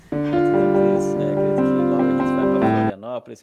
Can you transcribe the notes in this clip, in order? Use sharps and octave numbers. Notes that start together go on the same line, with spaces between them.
D3
F4
G3
G3
G3
D3
G3
C4
F4
C4
C4
G3
A2